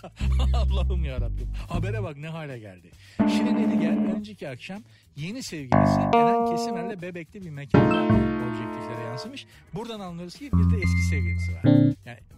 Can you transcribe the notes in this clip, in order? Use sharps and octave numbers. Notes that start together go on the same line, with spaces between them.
C2
G1
A1
G#3 A3 D4
G1
A#3
B1 G2 C#3 A3 D#4 F4
E6 G6
C2 A2
F2
F2 C7
A#2 D3 C4 D4